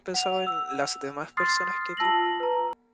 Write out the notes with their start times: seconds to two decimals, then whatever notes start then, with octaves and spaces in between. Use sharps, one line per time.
0.14 F#5 F7
0.47 E6
1.37 C6 D#6 F6 A6 C7
1.97 F4 A5 E6 A#6 F#7
2.40 B4 A#5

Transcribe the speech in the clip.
pensado en las demás personas que tú